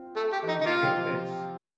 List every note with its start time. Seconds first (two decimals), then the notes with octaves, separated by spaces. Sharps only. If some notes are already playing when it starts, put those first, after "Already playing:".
Already playing: C4 F4
0.16 A3
0.33 G4
0.48 D#4
0.61 D#4
0.66 A#3 F4
0.83 C3 F3 C4 G4